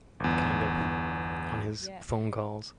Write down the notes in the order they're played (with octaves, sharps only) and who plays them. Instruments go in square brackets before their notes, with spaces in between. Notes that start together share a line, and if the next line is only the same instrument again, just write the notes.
[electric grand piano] G1 E2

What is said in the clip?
kind of on his Yeah. phone calls.